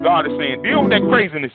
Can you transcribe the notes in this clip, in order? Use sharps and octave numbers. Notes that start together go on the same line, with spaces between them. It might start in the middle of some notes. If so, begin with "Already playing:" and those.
Already playing: F#2 D3 C#4 E4
B3 D4
G1 G2 F#3 A3 C#4
G3 B3
G3 B3
E3 G3